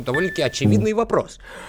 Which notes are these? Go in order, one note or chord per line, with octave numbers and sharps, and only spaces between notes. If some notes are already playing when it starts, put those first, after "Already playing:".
A6
G#2